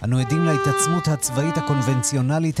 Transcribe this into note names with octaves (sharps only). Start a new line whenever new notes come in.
G4
D4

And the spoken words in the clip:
אנו עדים להתעצמות הצבאית הקונבנציונלית